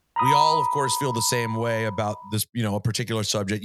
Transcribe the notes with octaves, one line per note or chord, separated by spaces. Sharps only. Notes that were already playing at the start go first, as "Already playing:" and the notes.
A#5 B5 D#6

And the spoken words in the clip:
we all, of course, feel the same way about this, you know, a particular subject.